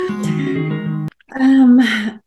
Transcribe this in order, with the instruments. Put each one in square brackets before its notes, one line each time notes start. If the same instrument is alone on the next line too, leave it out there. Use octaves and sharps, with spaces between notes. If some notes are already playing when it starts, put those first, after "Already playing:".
Already playing: [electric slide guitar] F#4
G#3
D#3
C#4
F#4
D#3 G#4
G#3 A#4
D#3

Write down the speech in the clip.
Um,